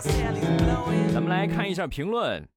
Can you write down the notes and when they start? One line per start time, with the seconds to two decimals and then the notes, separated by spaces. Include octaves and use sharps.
0.04 B2 D3 D#3 G3
0.41 D#2 C3 E3 F3 C#4
0.87 E3 F#3 G#3 A3 C#4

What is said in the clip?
咱们来看一下评论。